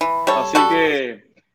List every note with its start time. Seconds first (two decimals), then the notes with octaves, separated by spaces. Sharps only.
0.01 E3
0.27 G3 A4 C#5
0.55 G3 F#4 A4